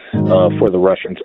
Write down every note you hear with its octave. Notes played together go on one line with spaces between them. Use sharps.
G#2 D#3 F#3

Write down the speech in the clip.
uh, for the Russians.